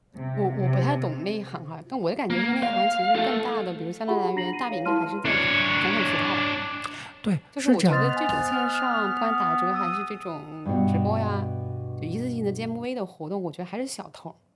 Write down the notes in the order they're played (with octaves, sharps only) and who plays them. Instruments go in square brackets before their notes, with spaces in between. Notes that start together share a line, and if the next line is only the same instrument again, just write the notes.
[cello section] C3
C3
[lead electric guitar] A#3
F5
A3 A4
[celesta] F4 G4 G#4 F#5 B5
D4 A#5 A#6 C7 F#7
D#7
C#5 F5
E4 B4 A5 C6 F6 D#7
[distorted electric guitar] D4 C#5
[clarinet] B3 [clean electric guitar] C5 [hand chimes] D#5 A6 [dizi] F6
[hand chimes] G#5
[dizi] D#6 [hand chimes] E6
[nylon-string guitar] G2 B2